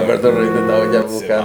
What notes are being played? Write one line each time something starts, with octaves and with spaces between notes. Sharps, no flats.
A2 F3 A#3 F#4